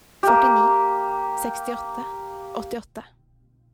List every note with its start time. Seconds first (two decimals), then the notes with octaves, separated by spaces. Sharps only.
0.23 A#3 G4